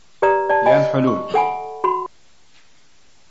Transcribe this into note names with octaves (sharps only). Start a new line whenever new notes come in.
G4 B4 D5 A#5 D#6
D5 A5
D#5 G#5 B5
C#6
A4 F#5 G#5 B5
F#4 B5 C6